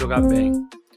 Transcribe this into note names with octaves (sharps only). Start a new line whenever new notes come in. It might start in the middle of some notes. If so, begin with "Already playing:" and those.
C4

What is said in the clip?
jogar bem.